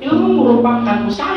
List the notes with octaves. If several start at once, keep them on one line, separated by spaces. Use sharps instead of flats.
A#2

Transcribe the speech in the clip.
ilmu merupakan usaha